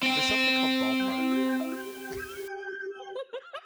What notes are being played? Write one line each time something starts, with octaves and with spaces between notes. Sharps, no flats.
C4 G5